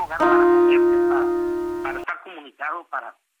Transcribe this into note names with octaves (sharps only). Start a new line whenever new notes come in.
D#4 F4